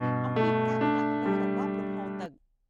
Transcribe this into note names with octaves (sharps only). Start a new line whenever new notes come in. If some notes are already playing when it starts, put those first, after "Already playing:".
Already playing: G2 B2
A3
D4
G3